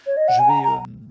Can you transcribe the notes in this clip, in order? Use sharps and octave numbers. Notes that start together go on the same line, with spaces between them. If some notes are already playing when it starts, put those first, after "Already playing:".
C#5
D#5
F#5
G#5
A#5
A#5